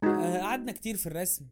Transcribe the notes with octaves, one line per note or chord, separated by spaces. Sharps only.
G#3 D#4 F#4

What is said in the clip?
آه، قعدنا كتير في الرسم.